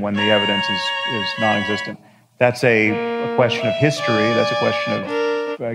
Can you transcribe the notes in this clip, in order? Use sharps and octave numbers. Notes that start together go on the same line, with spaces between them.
C#5 A#5
C#5 B5
A#3
E5
D5 G#5
D4 A#4